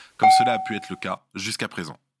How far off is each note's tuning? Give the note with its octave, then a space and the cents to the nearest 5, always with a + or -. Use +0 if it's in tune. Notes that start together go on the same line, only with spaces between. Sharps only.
F#5 +40